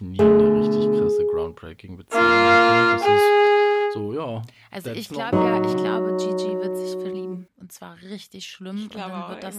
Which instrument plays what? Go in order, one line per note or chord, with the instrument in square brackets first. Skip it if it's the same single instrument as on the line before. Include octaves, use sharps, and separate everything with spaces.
[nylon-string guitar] B2 D3 A3 [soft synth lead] G#4
[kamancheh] A#3 F4
G#4
[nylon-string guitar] F#3 D#4